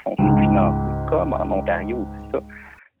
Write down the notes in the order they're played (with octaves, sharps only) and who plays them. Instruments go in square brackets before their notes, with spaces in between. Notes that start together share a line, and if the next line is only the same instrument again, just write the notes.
[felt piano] C#2 G#2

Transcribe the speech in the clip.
sont sous-financés, comme en Ontario, c'est ça.